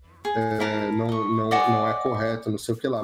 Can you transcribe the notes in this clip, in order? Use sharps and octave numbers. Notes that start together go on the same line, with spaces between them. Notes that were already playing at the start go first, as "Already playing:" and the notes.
G#4
E4 A#4 A5
D#5 C#6
D5 D#5 F#5 G#5